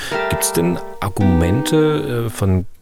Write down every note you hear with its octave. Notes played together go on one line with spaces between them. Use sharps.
G3 A3 G4 A#4 F5 A5
B3 D#4 G4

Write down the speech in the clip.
Gibt es denn Argumente äh, von